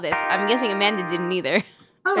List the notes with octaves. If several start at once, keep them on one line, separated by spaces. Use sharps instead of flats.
D#4 F4 G4 A#4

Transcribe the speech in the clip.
this. I'm guessing Amanda didn't either. Oh,